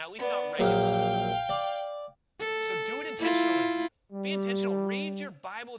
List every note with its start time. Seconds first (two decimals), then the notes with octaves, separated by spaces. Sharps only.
0.19 B3 D5
0.59 A#1 F#2 A#3 F5 G5
1.49 D5
2.41 A4
3.20 E4 F4
4.13 G3